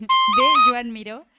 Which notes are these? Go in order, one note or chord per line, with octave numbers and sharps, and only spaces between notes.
C6
D#6
C6
D#6